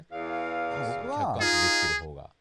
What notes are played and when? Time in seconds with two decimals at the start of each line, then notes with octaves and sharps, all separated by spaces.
0.12 E2 F5
1.41 D#4 F4 G#4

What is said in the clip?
いや、僕客は観、視できてる方が。